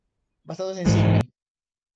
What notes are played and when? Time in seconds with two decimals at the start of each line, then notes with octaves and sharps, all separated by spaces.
0.86 G#2 E3 G#3